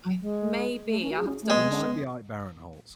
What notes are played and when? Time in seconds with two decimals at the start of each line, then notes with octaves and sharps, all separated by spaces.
0.21 G#3
0.86 A3
1.02 C#4
1.11 F#4
1.18 G#4
1.26 C#4
1.42 A3
1.50 G#3 B3
1.71 C#4
1.83 B3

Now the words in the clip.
I, maybe. I'll have to double check. Might be Ike Barinholtz.